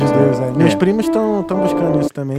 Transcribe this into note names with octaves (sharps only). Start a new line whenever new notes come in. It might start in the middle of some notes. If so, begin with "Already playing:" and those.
Already playing: A2 G#3 B3 D4
D4
E4
E2 D3 F3 D4